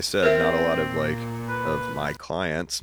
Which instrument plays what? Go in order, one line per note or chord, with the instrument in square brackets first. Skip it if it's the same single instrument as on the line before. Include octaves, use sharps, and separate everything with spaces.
[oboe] C4 [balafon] A#4 C5 E5
[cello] A#2
[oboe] B4